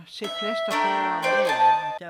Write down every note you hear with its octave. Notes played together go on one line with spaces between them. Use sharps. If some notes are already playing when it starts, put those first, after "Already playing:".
E5
A3 D4 A#4 G5
C5 D5 G5 C6
D#5 G#5 A5